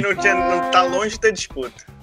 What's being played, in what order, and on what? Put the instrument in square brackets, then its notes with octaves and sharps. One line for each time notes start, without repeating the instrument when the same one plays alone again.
[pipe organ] C4 [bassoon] F4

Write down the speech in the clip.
não, tinha, não tá longe de ter disputa.